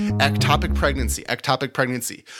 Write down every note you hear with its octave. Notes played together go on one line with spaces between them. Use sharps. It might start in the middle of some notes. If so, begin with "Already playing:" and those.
Already playing: G#3
G#2
G#2
C3
C#2
C#2
C#2
C#2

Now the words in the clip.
Ectopic pregnancy, ectopic pregnancy.